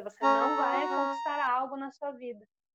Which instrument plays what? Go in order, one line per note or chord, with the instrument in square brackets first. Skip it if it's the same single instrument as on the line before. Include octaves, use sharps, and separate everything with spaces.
[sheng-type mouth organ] C#4 A#5
A4
C#4
F#4
C#4